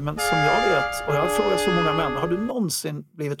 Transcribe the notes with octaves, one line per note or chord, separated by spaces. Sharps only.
G#4 D5 F5
D4 G#4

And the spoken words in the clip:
men som jag vet, och jag har frågat så många män, har du någonsin blivit